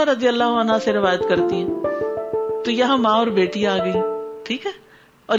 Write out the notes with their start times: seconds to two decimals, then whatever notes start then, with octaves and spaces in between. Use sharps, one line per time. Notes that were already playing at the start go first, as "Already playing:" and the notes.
0.23 A4
0.40 D4
0.55 F5
0.72 C5
0.88 C5
1.03 G4
1.21 A4
1.37 F4
1.52 G4
1.68 E4
1.84 D5
2.01 A4
2.17 E5
2.33 A4
2.49 A4
2.65 F4
2.82 D5
2.98 A4
3.14 C5
3.30 A4
3.47 D5
3.62 A#4
3.79 E5
3.94 A4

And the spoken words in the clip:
رضی اللہ عنہ سے روایت کرتی ہیں۔ تو یہاں ماں اور بیٹی آ گئی ٹھیک ہے؟ اور